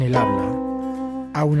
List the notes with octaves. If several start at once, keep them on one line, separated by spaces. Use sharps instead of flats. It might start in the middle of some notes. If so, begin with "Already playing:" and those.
C4 D#4 B4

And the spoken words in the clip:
el habla. Aún